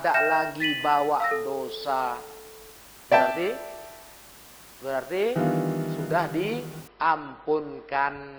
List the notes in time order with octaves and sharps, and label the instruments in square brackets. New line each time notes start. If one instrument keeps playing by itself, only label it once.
[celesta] E5 G5 F6 G6 A#6 E7
A6 B6 D#7 F#7
F5 E6 A#6
A4
[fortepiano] D5 E5 G5 A5
[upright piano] D#3 E3 G3 B3 D4 F4